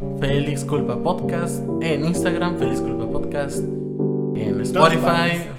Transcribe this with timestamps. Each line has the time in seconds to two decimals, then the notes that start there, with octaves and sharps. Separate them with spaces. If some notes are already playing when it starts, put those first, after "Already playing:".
Already playing: C#3 G3
0.29 C#3 G3 A#3
0.75 C#3 G3 A#3
1.21 C#3 G3 A#3
1.67 F#2 E3 A#3 E4 G4
2.13 F#2 E3 A#3 E4 G4
2.60 F#2 E3 A#3 E4 G4
3.07 F#2 E3 A#3 E4 G4
3.52 D3 G3 B3 F#4
3.99 D3 G3 B3 F#4
4.45 D3 G3 B3 F#4
4.91 D3 G3 B3 F#4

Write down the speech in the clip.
Félix Culpa Podcast. En Instagram, Félix Culpa Podcast. En Spotify.